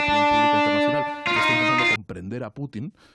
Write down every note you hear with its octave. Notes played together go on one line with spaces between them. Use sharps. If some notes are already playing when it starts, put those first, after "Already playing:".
Already playing: D4
F4
D#4
F4